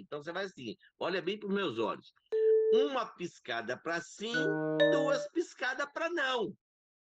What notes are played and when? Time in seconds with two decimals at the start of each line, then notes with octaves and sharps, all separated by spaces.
2.32 A4
4.34 D#3 F#6
4.80 D5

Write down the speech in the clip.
Então você vai assim: olha bem para os meus olhos. Uma piscada para sim, duas piscadas para não.